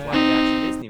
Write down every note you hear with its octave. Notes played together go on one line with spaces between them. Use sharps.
C4 D#4